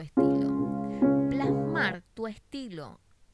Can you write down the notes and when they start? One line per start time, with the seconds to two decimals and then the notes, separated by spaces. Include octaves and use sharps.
0.17 C#2 C#3 G#3 C#4 F4
0.59 C#2 C#3 G#3
1.01 C#2 C#3 G#3 C#4 F4
1.43 C#2 C#3 G#3